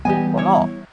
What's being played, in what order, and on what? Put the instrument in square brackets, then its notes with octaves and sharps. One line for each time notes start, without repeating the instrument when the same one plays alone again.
[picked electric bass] E3 G3 B3 [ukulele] G4 D#5 G#5
[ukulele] E4 C#5